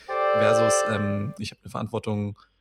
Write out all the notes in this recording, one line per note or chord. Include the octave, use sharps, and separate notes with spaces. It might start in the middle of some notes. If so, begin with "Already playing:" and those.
G4 A4 C5 D5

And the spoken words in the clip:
versus ähm, ich habe eine Verantwortung,